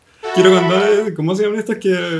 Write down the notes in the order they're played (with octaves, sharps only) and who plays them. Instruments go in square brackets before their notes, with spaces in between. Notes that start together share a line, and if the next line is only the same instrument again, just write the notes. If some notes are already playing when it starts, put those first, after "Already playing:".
[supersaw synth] F#4 A4 [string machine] E5 B5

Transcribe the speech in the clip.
Quiero condones, ¿cómo se llaman estas que